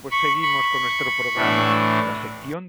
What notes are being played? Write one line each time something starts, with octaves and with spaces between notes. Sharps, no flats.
B5 C#6
B5 C#6
A2 E3 A3 D4